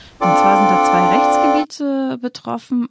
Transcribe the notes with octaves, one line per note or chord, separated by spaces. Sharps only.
C4 D4 F4 A4 D5 D6